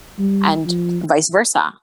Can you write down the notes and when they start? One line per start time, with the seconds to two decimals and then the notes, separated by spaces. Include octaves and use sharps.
0.19 G3
0.66 F3